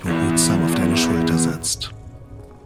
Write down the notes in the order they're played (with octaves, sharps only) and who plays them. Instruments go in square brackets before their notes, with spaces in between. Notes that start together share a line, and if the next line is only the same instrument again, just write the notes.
[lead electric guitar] E2 E3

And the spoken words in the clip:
behutsam auf deine Schulter setzt.